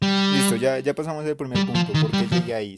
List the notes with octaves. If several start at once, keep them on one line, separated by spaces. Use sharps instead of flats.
G3
G3
F3
D#3
G3
F3